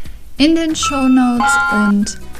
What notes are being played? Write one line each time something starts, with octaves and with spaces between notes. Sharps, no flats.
E6 E7
G#5 C6 F6